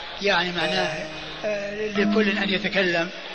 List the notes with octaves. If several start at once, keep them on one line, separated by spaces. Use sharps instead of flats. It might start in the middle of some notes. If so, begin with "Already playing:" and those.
D#3
G#3 D#4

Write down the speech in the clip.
يعني معناه آه، لكل أن يتكلم